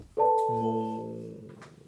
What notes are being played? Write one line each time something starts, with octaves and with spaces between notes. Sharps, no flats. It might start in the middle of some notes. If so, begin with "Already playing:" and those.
A4 B4 D5 A5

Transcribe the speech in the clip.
mon